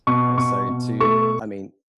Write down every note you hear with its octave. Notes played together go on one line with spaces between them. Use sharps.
B2 C#6
B2 C#6
B2
A3 C#6